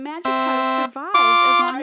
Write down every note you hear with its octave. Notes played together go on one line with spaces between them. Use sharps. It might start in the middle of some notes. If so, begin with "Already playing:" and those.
C4 E5
F4 D6